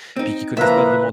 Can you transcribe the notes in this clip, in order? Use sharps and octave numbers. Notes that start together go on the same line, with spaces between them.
C4 D#4
C#2 F3 A#3 E4 B4 E5 A#5